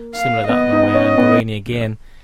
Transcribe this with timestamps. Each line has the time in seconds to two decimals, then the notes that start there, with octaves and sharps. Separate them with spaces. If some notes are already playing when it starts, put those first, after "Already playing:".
Already playing: A#3
0.15 F5
0.49 B3 D#5
0.72 D#4
0.83 B3
0.94 C#4
1.18 B3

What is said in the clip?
Similar that in a way, and Borini again.